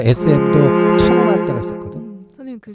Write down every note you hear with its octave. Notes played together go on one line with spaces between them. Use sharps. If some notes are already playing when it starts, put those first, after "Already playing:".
F3 G#3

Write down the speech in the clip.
SM도 1,000원 할 때가 있었거든. 음, 선생님 글